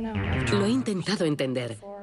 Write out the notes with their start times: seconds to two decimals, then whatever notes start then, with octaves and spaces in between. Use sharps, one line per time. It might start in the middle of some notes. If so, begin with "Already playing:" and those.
0.15 G2
0.24 E2
0.33 C3
0.41 A#2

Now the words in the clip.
Lo he intentado entender,